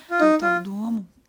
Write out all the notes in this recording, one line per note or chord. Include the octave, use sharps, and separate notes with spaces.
F4
D#4
F4